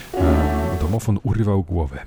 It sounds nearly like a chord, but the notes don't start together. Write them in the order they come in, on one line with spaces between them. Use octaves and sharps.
F#4 C#4 E4 D4 A3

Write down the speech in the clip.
um, domofon urywał głowę.